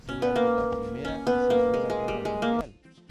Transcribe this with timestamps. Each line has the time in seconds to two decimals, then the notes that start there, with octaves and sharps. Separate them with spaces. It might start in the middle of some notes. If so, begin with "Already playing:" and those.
0.09 C#4
0.22 B3
0.36 A#3
1.05 C#4
1.27 B3
1.50 A#3
1.74 G#3
1.90 G#3
2.08 G3
2.25 G#3
2.42 A#3